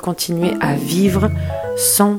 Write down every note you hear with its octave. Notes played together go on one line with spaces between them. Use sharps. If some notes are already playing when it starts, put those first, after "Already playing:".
G#3 D4 E4 A5 F6
D3 F3 A3 A#3 C4 D#4
F2 C#3 E3 D#5 C#7
C#5 E5 G#5
G#2 B4 F#6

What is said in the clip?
continuer à vivre sans